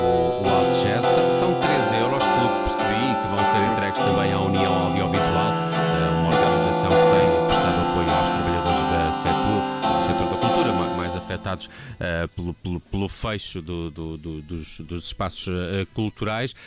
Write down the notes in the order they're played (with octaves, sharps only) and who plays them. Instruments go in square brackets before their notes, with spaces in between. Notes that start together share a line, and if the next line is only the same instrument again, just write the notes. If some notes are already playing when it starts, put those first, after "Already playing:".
Already playing: [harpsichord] B2 B3 E4
C3 F3 B3 E4
C3 F3 B3 E4
A2 G3 D4 F4 C5
A2 G3 D4 F4 C5
A2 G3 D4 A4
A2 G3 D4 A4
C3 E3 B3
C3 E3 B3
E2 D3 A3 E4 A4
E2 D3 A3 E4 A4
A2 E3 B3 D4 F4
A2 E3 B3 D4 F4
D3 F3 A3 C4 E4
D3 F3 A3 C4 E4
D3 G3 C4
D3 G3 C4
A2 F3 A3 C4
A2 F3 A3 C4